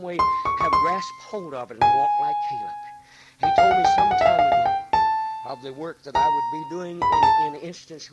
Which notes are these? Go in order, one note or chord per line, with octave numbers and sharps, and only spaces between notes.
C6
C#6
C#6
C6
G#5
G5
F5
F#5
G5
G#5
F#5
E5
F5
F5
F5
G5
A5
A#5
B5
A#5
A5